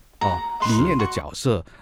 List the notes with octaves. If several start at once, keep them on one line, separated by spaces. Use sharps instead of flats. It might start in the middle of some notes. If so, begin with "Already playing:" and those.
F#4 A#5
B4 D#5 C6
F#4 C#6